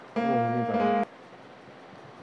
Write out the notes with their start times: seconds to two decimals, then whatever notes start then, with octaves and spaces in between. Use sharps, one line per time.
0.16 A#3
0.74 A#3
0.80 G#3